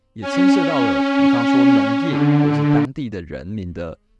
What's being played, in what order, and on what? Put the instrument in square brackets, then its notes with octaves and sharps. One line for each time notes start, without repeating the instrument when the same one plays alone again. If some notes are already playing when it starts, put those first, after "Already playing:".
[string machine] C#4
D3